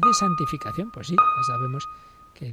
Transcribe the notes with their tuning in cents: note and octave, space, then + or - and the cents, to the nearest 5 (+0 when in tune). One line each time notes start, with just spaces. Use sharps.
D#6 -20
D#6 -5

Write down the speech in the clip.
de santificación. Pues sí, ya sabemos que hay